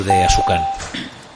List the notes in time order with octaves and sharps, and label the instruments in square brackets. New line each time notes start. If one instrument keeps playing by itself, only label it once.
[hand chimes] G5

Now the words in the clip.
de Asucan.